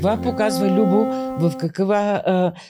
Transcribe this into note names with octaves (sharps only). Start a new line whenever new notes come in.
C4